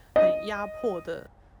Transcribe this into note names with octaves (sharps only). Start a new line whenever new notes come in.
D#5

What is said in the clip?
很压迫的